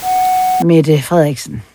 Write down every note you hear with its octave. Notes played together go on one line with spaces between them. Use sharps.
F#5